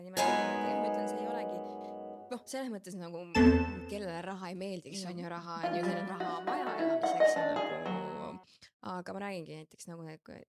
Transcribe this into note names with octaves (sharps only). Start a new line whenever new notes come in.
F#2 G#3 B3 D#4 B4 G#5
E2 B3 C4 A4 A5 E7
F4
G3
F#4
F#4
A3
E4
F#5
D#5
D4
G#4
F#3